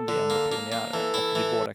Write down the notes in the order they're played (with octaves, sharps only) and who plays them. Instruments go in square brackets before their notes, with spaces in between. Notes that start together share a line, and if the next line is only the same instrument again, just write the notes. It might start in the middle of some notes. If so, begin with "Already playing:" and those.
Already playing: [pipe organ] A4
[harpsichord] D3
A#3
A#3
A#3
[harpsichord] E3 [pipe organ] A4
[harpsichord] E4
E3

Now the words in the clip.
vi ändå pionjärer och vi båda